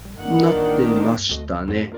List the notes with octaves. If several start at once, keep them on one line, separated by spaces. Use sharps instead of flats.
D#3 A#3 D4 F#5